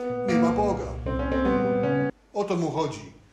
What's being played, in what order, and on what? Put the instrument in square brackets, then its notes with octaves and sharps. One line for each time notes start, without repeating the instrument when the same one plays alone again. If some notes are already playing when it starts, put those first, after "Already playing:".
Already playing: [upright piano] B3
[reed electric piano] A#2
[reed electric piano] A#2 [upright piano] A#3
[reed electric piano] C2
A#2
C2
[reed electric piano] C2 [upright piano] C4
[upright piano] C#4
[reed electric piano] A#2
[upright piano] C4
[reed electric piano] G3 [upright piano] B3
[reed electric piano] G3
[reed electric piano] C#3 [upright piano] C#4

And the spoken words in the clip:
nie ma Boga. O to mu chodzi,